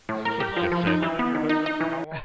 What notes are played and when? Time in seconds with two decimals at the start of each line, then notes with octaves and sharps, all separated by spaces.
0.09 A2
0.25 A#4
0.40 G4
0.57 F3
0.72 F3
0.87 D#4
1.02 E3
1.19 B3
1.35 D#3
1.49 D#4
1.66 D#4
1.81 E3